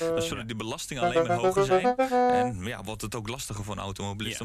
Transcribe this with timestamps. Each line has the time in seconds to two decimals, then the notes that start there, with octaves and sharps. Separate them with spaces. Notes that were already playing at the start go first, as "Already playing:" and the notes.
Already playing: E3
1.02 F3
1.15 E3
1.29 F3
1.43 F#3
1.57 G3
1.71 F#3
1.84 B3
1.99 C4
2.12 B3